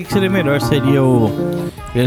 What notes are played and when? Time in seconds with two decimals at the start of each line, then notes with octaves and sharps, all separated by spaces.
0.12 A#2
0.37 D#4
0.62 A#2
0.87 F4
1.13 D3
1.38 F3